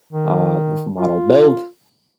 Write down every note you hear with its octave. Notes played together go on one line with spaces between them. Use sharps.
D#3
F4